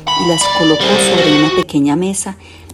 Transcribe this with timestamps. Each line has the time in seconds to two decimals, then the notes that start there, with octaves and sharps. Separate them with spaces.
0.08 B5
0.41 D5
0.81 G3 C5
1.18 F#4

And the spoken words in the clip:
y las colocó sobre una pequeña mesa